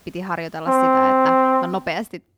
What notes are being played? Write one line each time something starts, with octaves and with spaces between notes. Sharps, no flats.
C4